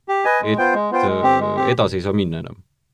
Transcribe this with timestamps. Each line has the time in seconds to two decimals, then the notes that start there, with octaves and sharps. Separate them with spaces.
0.09 G4
0.25 B4 D#5 G#5
0.41 G#3
0.57 B3 F4 C5 G5
0.74 G#3
0.91 B3 F4 C5 G5
1.08 G#3
1.23 C4 G4
1.40 G#3
1.56 C4 G4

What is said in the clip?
et öö, edasi ei saa minna enam?